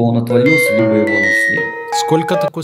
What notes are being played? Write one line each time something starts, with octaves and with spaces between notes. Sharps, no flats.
B4
C7
C#5
E4
B6
A#6
A#4
G#5
D5